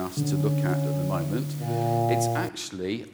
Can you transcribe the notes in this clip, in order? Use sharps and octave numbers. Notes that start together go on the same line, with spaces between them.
D3 C#4
A#2